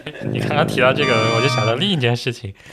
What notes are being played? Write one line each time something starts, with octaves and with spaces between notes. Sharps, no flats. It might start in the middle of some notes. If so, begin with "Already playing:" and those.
G#1 B2 F3
B2 A#3 D#4 D#5 D6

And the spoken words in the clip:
你刚刚提到这个，我就想到另一件事情，